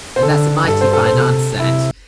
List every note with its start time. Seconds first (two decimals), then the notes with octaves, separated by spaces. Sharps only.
0.16 C5
0.22 D3 A4
0.68 G2 A4
0.81 C5
0.93 A4
1.06 C5
1.14 C3 A4
1.60 C3 E4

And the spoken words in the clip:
Now that's a mighty fine answer, and